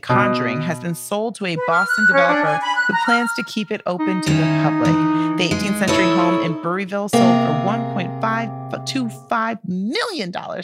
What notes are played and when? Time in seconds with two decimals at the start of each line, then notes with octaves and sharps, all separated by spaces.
0.09 B2
1.57 B4
1.71 F6
1.89 F#6
2.12 C#4
2.28 D4
2.45 G#5
2.62 B5
2.76 F#6
2.92 A#5
3.05 F6
3.99 D#4
4.26 D#3 C#4 E4
4.85 E3
5.51 G#3
5.88 D#4 E4 A4 C#5
7.13 C3 A#3 G#4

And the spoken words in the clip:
Conjuring has been sold to a Boston developer who plans to keep it open to the public. The 18th century home in Burrillville sold for $1.525 million,